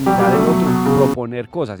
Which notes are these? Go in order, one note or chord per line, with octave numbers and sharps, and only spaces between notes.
F#3 G3 G4
G3 G4
B2
A3 A4
F#3
B2
C#3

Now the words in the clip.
mirar el otro, proponer cosas.